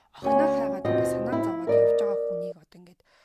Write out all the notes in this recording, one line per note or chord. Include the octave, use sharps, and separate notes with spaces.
D2 C#4 G#5
D#2 B2 C4 F4 C5 D#5
E4
A#4 D5 D#5